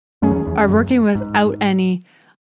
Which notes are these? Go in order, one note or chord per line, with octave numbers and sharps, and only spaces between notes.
F#2 D#3 F#3 A3 C#4 G#4
E2
E2
F#2
G#2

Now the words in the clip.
are working without any